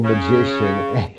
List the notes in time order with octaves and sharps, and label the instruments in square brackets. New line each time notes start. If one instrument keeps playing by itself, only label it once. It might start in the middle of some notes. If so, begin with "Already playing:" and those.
[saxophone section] C#3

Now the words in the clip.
magician," and